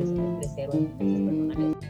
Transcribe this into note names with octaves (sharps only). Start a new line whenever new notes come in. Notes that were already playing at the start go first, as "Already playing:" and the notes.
Already playing: F3
D#3
G2
G2
D#3
D#3